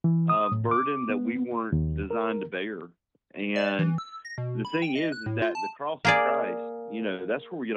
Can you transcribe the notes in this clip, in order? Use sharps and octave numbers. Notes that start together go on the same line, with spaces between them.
E3
D#6
A2
D6
B3
D#2
A#4
D5
E3
E6
A#6
B2
B5
G5
D#5
F#6
A2
F4
A5
A#3 G#4 D5